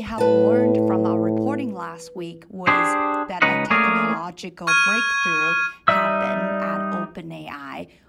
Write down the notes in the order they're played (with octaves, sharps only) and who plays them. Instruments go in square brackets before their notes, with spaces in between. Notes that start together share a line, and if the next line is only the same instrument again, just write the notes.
[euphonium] A2 [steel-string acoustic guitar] B4 A5
[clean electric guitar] D4 G4 G#4 C5
C#2 C#4 D#4 B4 D#5 F#5
A3 A#3 C#4 G#4 A#4 D5
[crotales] C#6 F6 G#6 D#7
[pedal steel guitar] G3 D#4 D5 E5 E6